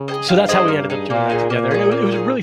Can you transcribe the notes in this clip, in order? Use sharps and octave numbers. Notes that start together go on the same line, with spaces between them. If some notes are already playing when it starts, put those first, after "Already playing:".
Already playing: C#3
G#4 C5 D#5
G2 F4
G#4 C5 D#5
A#3
D#4 G#4
A#2 A#3
D#4 G#4
A#2 A#3
D#4 G#4
A#3
D#4 G#4